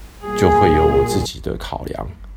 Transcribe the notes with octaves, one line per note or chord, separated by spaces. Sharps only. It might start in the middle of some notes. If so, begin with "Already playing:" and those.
A#2 G3 G#4